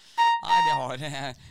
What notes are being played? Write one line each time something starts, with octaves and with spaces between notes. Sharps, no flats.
A#5
A#5